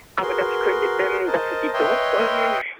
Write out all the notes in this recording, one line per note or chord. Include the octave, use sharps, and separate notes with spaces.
F#4 G#4 A#4 B4 C6
A#4 C5 D#5 A5
B4 C#5 D#5 E5 G5 C6